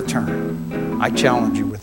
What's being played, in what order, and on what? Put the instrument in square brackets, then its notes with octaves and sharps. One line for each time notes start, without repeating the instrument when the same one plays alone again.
[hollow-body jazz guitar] E2 [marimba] A#3
[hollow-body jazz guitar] C3 E3 G#3 C4
E2
C3 E3 G#3 C4
[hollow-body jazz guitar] A2 [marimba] B3
[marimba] A#3
[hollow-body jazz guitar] F3 G#3 C#4
[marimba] D4
[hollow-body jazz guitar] A2 [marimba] C#4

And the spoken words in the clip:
turn. I challenge you with